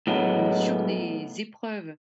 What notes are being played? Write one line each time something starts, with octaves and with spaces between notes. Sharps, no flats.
A2 F#3 G#3 B3